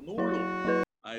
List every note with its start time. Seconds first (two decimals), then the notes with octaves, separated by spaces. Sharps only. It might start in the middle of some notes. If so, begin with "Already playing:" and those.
0.18 F#3 E4 F#4 C#5
0.65 F#3 E4 B4